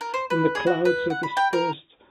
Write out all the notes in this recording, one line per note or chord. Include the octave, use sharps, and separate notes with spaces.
A#4
C5
B4
G#4
F#4
B4
F#5
B5
G5
A#4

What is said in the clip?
when the clouds are dispersed